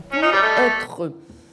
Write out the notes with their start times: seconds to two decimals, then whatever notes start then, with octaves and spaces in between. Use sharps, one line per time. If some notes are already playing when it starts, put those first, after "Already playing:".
0.12 C#4
0.22 D#4
0.32 G3
0.42 A3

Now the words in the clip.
tout être,